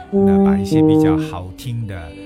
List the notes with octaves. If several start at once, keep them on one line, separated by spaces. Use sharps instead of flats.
G3
D#3